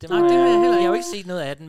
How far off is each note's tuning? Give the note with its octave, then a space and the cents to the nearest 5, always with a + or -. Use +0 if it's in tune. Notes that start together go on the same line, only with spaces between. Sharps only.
F4 -10